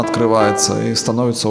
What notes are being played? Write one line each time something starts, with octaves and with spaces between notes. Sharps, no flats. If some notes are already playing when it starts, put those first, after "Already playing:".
E4
G4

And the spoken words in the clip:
открывается и становится